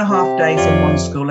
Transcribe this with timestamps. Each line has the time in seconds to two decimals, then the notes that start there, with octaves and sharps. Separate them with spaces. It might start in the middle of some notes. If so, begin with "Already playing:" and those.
0.10 C3 G4
0.57 F2 F4 C#5 D5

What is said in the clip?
a half days in one school